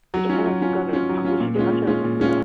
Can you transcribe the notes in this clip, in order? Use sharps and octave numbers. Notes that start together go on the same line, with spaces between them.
F#3
C#4 F4
F#3
C#4 F4
F#3
C#4 F4
F#3
C#4 F4
A#2
G#3 C#4 F4
A#2
G#3 C#4 F4
A#2
G#3 C#4 F4